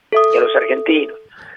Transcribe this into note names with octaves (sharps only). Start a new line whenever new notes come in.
A4 E5 D#6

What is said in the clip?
y a los argentinos.